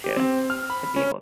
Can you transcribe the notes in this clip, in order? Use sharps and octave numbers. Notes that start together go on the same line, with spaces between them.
G4
C4
F6
B5
C#4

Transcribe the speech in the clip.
to to be able